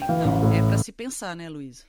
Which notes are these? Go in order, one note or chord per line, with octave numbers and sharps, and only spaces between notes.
G5
E3 F5
A1
A2